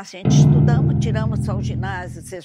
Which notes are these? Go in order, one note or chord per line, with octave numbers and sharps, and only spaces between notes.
E1 F#2 A#2 D3